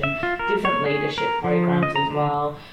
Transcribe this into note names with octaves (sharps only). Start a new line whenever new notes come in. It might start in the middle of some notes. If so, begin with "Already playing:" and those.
E5
F4
A#4
C#5
G#4
A#4
F3
D#5
A#5
D3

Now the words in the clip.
Different leadership programs as well.